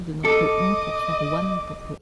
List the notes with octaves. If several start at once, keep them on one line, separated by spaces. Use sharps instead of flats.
A4 D#5 D6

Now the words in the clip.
de notre on pour faire one, pour que